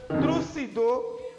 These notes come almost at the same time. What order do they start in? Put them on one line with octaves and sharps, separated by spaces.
D#3 F2 C3 E3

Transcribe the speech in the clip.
trucidou,